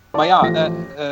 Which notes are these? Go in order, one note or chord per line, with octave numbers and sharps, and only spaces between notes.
D5 A5 D6
A1 F3 A3 F4 A#6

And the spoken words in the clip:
Maar ja, eh,